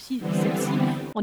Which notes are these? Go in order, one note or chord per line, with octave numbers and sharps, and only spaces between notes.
D3 E3 G3 B3 C4